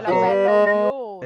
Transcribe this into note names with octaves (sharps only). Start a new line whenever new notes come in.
F3
F#3
G3
G#3
G#3